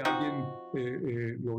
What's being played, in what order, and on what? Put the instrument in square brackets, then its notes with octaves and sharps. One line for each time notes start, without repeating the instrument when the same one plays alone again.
[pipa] F3 C4 D#4 F#4